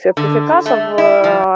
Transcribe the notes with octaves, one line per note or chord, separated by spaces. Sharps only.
D3
A3
E4
F3